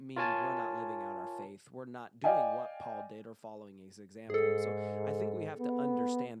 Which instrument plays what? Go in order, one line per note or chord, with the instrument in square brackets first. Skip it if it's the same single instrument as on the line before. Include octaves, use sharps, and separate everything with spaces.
[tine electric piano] F4 A#4 C#5 G#5 A5
[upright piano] D5 D#5 F5 G5 G#5
[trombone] G#2 [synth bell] G#4 A4
[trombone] B3